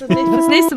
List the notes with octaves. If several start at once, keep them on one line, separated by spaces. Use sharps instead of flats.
E4